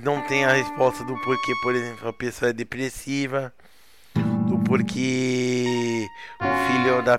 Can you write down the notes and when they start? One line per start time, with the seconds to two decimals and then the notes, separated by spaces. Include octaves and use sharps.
0.17 D4
1.16 C#6
4.16 G2 A#2 E3 G3 A3
5.66 A#5
6.41 G1 C#4 F4 F#4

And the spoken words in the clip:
não tem a resposta do porquê, por exemplo, a pessoa é depressiva, do porquê o filho da